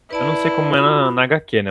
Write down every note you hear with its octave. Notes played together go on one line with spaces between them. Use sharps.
E4 B4 D5 A5
F4 F#4 B5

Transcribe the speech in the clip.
eu não sei como é na, na HQ, né?